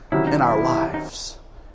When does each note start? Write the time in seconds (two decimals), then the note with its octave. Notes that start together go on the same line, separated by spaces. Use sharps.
0.12 C3 D#3 F#3 C#4 E4
0.27 D#4
0.38 D#4
0.42 E4
0.94 D#4